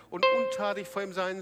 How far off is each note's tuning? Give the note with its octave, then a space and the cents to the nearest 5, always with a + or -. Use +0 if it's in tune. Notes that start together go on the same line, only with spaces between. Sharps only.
C5 +5